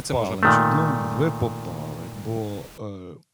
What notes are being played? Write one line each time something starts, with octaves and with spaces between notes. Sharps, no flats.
A#2 D#3 A3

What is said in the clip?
це можна почути? Ну, ви попали, бо е,